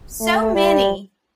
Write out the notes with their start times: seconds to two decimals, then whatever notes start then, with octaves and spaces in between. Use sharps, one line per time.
0.21 A3
0.55 G3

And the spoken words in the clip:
so many